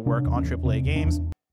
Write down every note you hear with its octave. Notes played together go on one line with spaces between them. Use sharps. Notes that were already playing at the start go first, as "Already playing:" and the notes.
C3 D4
E2
C#4
E2
C3 C4
E2
D4
E2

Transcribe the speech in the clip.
work on AAA games,